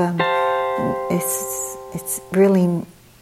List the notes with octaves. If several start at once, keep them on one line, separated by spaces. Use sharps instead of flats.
G4 C5 F5 A5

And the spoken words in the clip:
um, it's, it's really,